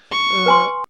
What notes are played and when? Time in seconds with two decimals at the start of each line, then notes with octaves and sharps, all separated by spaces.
0.12 C#6
0.46 B4 G#5 C6